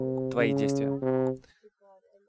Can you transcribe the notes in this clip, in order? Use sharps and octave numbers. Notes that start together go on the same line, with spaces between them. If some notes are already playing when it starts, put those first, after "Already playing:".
Already playing: C3
C#3
C3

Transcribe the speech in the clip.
твои действия.